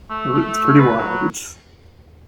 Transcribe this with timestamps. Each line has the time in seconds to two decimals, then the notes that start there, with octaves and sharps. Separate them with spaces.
0.10 A3
0.34 A3
0.79 B4
0.97 F#3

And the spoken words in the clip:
it was, it's pretty wild. It's